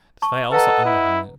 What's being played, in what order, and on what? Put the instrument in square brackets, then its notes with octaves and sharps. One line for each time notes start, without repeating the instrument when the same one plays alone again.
[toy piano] A5 C#6
[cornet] A4 [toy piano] B4 F5 A#5 [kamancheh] D#5 F#5
[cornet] E4